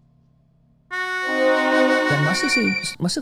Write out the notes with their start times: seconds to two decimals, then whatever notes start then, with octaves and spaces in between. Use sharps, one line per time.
0.92 F#4
1.27 C4 D#4
2.32 D7